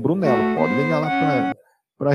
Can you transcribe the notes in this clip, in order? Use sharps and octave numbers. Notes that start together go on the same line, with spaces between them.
A3 F#4
B3 C5
C#4 F#5